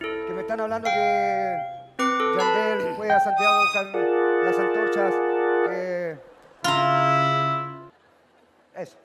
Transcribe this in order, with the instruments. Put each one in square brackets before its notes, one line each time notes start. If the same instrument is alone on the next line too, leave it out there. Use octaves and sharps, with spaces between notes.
[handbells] E4 A4
F5 G5
C4 B4 D6 C#7
A4
B4 A5 B5
[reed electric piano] G5
[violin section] D#6
[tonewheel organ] F4 G#4 A#4 D5 F#5 A5
[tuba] C#3 [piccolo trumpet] E4 [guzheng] F4 A#5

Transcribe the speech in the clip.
que me están hablando que Yandel fue a Santiago a buscar las antorchas. Que. Eso.